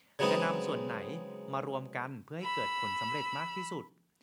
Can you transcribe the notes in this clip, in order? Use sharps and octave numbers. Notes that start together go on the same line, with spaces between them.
C#3 F#3 G#3 B3 C4 D#4
B5 E6